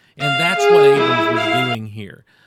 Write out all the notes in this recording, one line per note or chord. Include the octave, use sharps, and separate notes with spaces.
F5
G#4
E4
F5